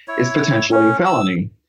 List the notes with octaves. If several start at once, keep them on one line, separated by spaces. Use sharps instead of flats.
E4 C#5
C#4
E6